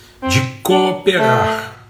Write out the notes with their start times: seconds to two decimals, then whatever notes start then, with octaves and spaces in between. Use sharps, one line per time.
0.23 C4
0.70 D4
1.18 A3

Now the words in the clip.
de cooperar